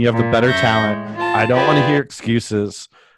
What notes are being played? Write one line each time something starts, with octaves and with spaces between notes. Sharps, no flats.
A#2
F#2 E5 C#6 G6 A#6
A2 G#3
F4 A5
F4 G4 G#4 B4 D5 E5